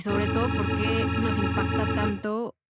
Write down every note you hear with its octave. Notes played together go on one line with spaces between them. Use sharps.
F2 A2 C#4 A4 G#5 A#5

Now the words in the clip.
sobre todo por qué nos impacta tanto